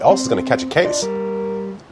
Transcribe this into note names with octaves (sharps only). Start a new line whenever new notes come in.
C4
D4 F4 D#5
G3 A#4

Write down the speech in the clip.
else is going to catch a case.